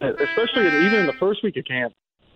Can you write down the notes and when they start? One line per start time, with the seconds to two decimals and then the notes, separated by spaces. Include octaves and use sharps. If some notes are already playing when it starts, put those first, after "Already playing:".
0.17 E4
0.54 C4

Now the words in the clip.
that, especially in, even in the first week of camp,